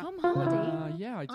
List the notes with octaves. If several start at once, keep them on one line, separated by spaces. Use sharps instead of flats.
F4
C#3
E4